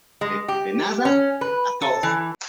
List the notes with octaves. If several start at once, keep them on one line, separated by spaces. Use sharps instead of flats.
G#3
G4
C#4
B4
A4
E3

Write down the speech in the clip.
de, de nada a todo?